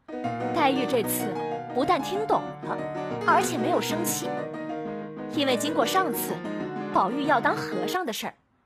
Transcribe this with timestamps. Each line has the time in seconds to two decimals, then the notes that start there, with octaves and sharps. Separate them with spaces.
0.08 B3 D#4
0.24 A#2 F5
0.40 F#3 B3 D#4
0.56 D#3 F#5
0.72 F#3 D4
0.88 B2
1.03 F#3 B3 D#4
1.19 D#3 F#5
1.35 A#3 G#5
1.39 D#4
1.51 B2 F5
1.67 A#3 D#4
1.83 D3 F5
1.99 G#3 G#5
2.02 D4
2.15 D3 F5
2.31 F#3 D4
2.47 D3
2.62 F#3 A#3 D#4
2.69 D5
2.78 D3 D#5
2.95 F#3 D4
3.10 A#2 A#4
3.21 G#4
3.26 F3 A#3 F#4
3.37 F#4
3.42 B2 F4
3.57 A#3 D#4 F#4
3.74 B2 A#4
3.90 G#3 D#4
4.06 D3
4.21 F#3 B3 D4 D5
4.37 D#3 D#5
4.53 A#3 D#4 D#5
4.69 D#3 F5
4.85 G#3 D#4
5.01 D#3
5.17 G#3 B3 D#4
5.33 A#2
5.42 D5
5.48 G#3 D4 D#5
5.65 D#3 B4
5.81 F#3 D4
5.96 D#3
6.12 F#3 A#3
6.28 F3
6.44 G#3 D#4
6.59 D3 F#4
6.76 G#3 D4
6.92 F3
7.08 A#3 D4
7.24 D3
7.39 G#3 D#4
7.55 D#3 A#4
7.71 D#4 G#4
7.75 A#3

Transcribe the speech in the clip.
黛玉这次不但听懂了，而且没有生气，因为经过上次宝玉要当和尚的事儿，